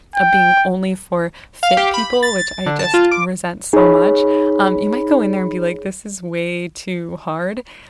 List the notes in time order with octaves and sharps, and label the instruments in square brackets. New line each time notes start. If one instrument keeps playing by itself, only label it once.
[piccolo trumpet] G5
[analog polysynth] F5
G4
B5
A6
A6
D3
A5
F4
D6
[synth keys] D#4 B5 [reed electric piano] G#4 C#5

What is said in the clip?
of being only for fit people, which I just resent so much. Um, you might go in there and be like, this is way too hard.